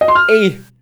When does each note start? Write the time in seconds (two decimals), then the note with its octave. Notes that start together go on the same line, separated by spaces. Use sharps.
0.01 D#5
0.08 C6
0.15 F6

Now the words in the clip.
Ey,